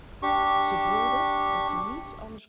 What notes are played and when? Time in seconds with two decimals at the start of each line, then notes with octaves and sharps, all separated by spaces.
0.23 D4 G4 C#6